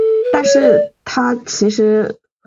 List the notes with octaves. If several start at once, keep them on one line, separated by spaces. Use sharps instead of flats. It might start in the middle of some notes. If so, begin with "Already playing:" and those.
Already playing: A4
B4
C#5
D5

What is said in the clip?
但是它其实